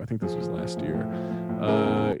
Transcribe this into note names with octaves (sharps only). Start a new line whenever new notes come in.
F3 G#4
F3
F3
A2
A2
F3
F3
A2
C#3 G#4 A#4
E2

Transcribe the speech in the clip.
I think this was last year. Uh,